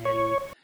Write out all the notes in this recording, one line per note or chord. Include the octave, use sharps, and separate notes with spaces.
C#5